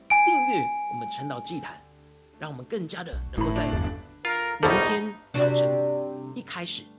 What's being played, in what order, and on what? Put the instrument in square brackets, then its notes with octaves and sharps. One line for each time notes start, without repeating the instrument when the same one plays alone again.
[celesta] G#5 D7
[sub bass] B1
[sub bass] G1 [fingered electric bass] A2 [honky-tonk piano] E3 B5
[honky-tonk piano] D4
[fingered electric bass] G1 [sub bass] E2
[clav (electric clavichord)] F4 [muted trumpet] A#4
[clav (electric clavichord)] A#1 B2 G3 [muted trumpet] D#4 [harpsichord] A4 C5 C#5
[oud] C3 D4 F#4